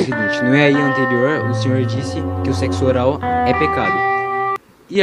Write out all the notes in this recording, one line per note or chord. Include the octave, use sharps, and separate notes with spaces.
B2 D4
C4
A2
F#2
E2 B3
G4
B2 G4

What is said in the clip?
a seguinte. No EAI anterior, o senhor disse que o sexo oral é pecado. E